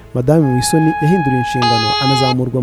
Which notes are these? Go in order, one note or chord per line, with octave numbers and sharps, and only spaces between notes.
G#5
G#4